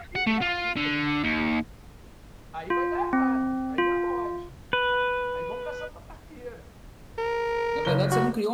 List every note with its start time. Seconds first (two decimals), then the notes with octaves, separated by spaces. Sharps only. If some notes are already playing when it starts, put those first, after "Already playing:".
0.15 F#5
0.27 A3
0.41 F4
0.77 D3
1.24 D#2
2.70 F4
3.13 C4
3.78 F4
4.73 B4
7.18 A#4
7.85 F#1 G7
8.12 F#4